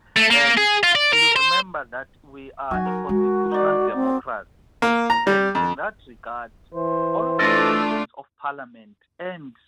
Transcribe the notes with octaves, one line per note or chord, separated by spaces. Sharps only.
A3
A#3
G#4
F4
D5
A#4
C5
F#3 D#4 F#4 G#5
A#4 D#6
G#3 F#4
D#4 D5
C4
A#3
A#5
G3
F2
E3 C5
A3 D4 F4 A4 D5 D#5